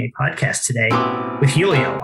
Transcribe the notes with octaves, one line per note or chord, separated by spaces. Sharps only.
A1 B2 B3 C4 E4 D6
C3 G#3 A#3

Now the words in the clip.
a podcast today with Healio,